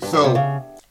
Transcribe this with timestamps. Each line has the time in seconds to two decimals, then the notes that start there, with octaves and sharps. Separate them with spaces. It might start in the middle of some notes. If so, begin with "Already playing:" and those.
0.02 G2
0.13 F#2
0.24 C3
0.35 C#3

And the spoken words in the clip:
So